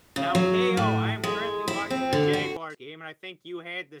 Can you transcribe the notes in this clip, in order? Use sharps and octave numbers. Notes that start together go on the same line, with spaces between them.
C#3
F#3
A2
G#3
E4
C4
D3
F#4